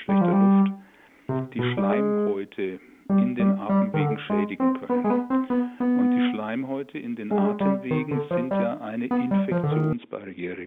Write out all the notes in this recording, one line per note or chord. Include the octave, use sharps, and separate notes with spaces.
G3
F3
G3
C3
B2
G3
G#3
G3
G3
G3
D#3
D3
G#3
C4
B3
G#3
B3
C4
B3
B3
G#3
G3
G#3
G3
D#3
D3
F3
G3
B3
G3
F3
D3
D#3